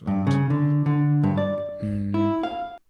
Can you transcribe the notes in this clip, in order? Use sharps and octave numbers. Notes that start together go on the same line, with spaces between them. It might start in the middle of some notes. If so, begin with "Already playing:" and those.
G2
C#3
D3
D3
G2
D5
E4
F5